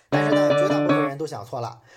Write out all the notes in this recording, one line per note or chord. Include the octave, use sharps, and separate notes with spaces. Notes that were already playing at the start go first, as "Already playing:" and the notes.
D3 C#5
D3 D5
D3 D5
D3 D5
D3 C#5